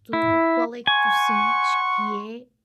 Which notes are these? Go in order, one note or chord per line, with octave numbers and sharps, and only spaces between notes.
E4
F#5 G#5 C6 C#6